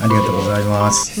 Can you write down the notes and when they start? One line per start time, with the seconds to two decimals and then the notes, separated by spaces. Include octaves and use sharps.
0.03 D6
0.10 C5 B5 C#6
0.45 C5
0.80 G4 B5 C#6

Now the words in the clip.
ありがとうございます。